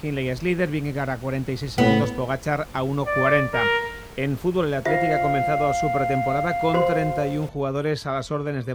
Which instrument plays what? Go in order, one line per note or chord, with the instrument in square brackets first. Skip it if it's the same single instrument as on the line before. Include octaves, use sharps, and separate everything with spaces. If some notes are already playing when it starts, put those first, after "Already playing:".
[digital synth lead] A2 [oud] B3
[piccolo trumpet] D5
A#4
[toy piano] F4 C5 E5 [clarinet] F5
[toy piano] F#4 C5 C6